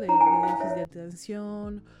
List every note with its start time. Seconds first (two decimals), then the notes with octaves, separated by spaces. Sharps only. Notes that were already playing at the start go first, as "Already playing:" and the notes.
Already playing: C#5
0.08 E4 A#5
0.21 G#5
0.26 A#4 G5
0.43 E4 F5
0.60 C#5 E5